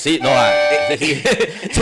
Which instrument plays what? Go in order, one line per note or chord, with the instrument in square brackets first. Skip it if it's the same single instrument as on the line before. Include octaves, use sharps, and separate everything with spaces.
[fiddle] D4 F#5 [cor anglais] G5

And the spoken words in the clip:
Sí, no, ah, eh,